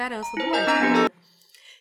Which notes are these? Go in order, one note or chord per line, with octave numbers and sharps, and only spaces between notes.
A#5
E4 C5
A#4 D#5 G#5 G6
C4 D4 A#5 G6 A#6
B3 D4 G4 B4
G#4 A4 D#5 G#5 A5 E6